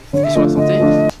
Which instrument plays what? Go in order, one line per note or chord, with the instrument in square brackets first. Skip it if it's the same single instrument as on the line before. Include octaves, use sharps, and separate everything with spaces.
[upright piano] D3 [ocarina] C#5
[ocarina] E5
[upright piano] F3 A3 D4 F4 [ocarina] D#5
[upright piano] D3 [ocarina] D#5
[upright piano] F3 A3 D4 F4